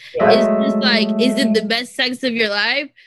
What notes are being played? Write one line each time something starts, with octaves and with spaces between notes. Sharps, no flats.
F#3 G#3 A3 D#5 E5